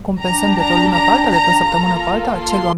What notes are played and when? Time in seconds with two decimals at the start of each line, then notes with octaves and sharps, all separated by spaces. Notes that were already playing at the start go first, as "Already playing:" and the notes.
0.21 D4 G4 A#5
0.58 A#5
0.93 A#5
1.29 A#5
1.66 A#3 F4 A4 A#5
2.38 C6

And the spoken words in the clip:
compensăm de pe o lună pe alta, de pe o săptămână pe alta, ce luam